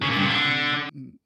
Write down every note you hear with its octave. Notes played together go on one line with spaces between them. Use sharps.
C#3
A#2
G2
A#2
D3